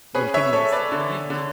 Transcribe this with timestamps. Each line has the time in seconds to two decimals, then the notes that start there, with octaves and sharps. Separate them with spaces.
0.15 C#4 G#4 B4
0.34 C#5 E5
0.53 C#4 A4 C#5
0.72 B4 D5
0.92 D3
1.30 D3